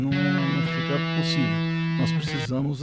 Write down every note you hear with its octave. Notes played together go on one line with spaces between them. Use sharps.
F#3
E3
E3
D#3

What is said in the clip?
não, não fica possível. Nós precisamos